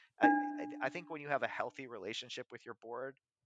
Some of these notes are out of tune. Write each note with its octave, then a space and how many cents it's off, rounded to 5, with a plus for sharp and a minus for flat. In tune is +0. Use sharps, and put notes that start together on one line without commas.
D4 +10